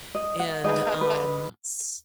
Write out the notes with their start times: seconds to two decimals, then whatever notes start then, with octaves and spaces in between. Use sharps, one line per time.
0.15 D#5
0.40 F#5
0.64 D#4 G#4 B4 D#5
1.01 B4